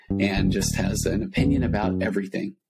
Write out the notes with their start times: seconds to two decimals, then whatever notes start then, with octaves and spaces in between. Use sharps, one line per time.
0.10 G2
0.37 D1 G1 E2
0.60 D1
1.37 G#1 E2 B3
1.83 F#2